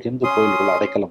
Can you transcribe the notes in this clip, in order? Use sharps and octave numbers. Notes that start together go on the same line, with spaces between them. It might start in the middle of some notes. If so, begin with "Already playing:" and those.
C#4 C6 D#6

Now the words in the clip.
ஹிந்து கோயிலுக்குள்ள அடைக்கலம்